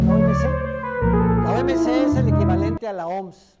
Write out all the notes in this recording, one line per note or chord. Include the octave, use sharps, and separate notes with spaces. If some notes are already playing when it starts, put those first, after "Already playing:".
Already playing: D2 C#3 F3 A3
C#5
D5
C#5
C5
C5
B4
C2 A#2 F3 A#3 A#4
G#4
A4
G#4
F4
E4
D#4
D4
F2 C3 D#3 G#3
D#4
E4
E4